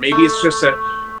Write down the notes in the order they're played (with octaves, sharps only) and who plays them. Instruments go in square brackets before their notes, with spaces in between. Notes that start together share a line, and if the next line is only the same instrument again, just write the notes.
[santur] A3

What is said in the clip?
Maybe it's just a,